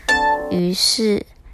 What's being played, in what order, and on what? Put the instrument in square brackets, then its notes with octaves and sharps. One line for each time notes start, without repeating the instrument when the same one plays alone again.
[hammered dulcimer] D3 F#3 C4 [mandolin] A5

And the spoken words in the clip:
于是